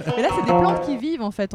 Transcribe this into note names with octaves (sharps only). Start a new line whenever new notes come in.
B3
F#3
F3 F#3
B2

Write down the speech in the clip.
Mais là, c'est des plantes qui vivent en fait.